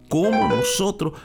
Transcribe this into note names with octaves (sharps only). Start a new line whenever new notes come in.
C5
G5
B5
B4